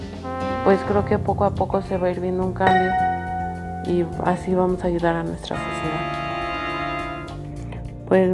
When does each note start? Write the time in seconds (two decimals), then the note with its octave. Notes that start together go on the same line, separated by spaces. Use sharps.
0.25 C4
0.92 E2 G2
2.67 F#5 A#6
5.53 C#4 E4 F4 D#5 F5